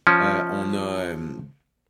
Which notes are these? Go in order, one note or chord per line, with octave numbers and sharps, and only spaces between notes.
F3 C#4